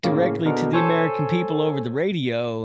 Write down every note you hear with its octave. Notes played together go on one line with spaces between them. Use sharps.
A2 C#3 A#3
B2 D3 A#4
A4 C5 C#5 G#5